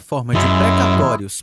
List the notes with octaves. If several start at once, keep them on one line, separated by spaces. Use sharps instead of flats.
F#2 F#3 G#3 E4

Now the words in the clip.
forma de precatórios